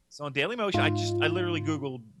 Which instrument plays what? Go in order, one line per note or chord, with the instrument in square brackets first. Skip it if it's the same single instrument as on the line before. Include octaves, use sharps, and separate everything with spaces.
[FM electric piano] G#2 D#4 F4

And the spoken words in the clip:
It's on Daily Motion. I just I literally googled